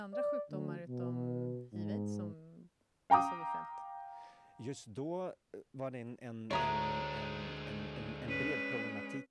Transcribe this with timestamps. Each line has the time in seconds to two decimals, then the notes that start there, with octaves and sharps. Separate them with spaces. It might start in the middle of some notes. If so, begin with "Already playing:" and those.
0.13 D5
0.50 D2
0.87 B2
1.73 G#2
3.10 F5 G5 A#5 D6 D#6
6.51 D2 G#3 D4 C#5 E5 A#5 D#6
8.26 C#4 B4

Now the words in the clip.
andra sjukdomar utom hiv som vi såg i fält? Just då eh, var det en, en, en, en, en, en bred problematik